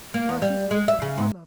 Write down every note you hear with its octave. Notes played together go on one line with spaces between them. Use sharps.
A#3
E2
G3
G#3
E5
C#3
G#2